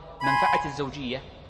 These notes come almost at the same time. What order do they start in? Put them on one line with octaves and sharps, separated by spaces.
B5 G#5 C6